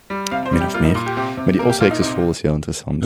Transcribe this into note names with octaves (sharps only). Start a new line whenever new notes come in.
G3
C3 F5
C5
G3
G4
A#3 F4
D#4
A#2
G4
C3 G4
C3
A#3 A#4
G4
A#2 F4
D#4
C3 D#4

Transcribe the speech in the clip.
Min of meer. Maar die Oostenrijkse school is heel interessant.